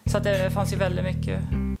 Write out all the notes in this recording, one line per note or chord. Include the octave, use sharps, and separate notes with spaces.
D#1
C2 C3 D#3 G3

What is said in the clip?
så att det fanns ju väldigt mycket